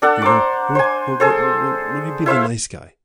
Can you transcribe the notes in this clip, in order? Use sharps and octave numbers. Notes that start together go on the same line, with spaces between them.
D4 A4 F#5
C5 A#5 D6
C5 G#5
G#4 A4 C5
E4 C5 E5 F5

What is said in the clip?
you go, oh, well, well, well, well let me be the nice guy.